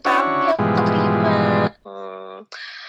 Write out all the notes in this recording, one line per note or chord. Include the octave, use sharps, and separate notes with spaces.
C#4 D4 E4 F#4 C#5
G#2 B2 E3 F3 G3 G#3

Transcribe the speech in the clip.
Tapi aku keterima. Hmm,